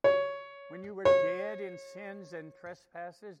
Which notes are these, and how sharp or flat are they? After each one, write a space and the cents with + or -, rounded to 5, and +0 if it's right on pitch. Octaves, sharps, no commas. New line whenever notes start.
C#5 +15
C#5 -25